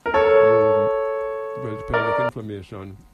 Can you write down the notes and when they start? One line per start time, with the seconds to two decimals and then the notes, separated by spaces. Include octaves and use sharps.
0.06 A#4
0.14 A4 C#5
1.94 A#4 D5